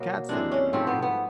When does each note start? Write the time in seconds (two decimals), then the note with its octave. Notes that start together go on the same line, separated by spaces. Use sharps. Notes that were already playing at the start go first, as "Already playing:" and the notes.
Already playing: B2 F#3 A#3
0.29 C3 E3 G#3 D4
0.52 C#4
0.73 G#2 F3 A3 C4
0.87 B3
1.02 B3